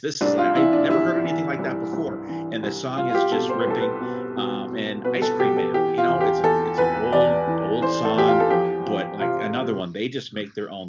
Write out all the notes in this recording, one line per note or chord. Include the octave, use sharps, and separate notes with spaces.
C2 D4
F4
E3 E4
D4
C2 E4
E3
C2
C2
E3
C2
C2 F4
F4
G4
B2 A4
C5
B4
C2 A4
B4
B2
B2
B2
B2 B4
A4
B2 G4
A4
E3 G4
F4
E2
G4
E2 A4
E2 B4
E2 D5
E3
E3 C5
A4
E2 G4
F4
A4
F3 G4
F3
C3 F4
C3